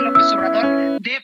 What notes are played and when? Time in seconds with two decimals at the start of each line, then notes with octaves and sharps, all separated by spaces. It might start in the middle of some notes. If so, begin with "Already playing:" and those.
Already playing: B3 C#4 E6
0.14 E4 E6
0.39 E4
0.63 C#4